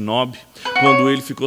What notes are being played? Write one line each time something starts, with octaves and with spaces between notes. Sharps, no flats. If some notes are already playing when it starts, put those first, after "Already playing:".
B4
F#4
C#5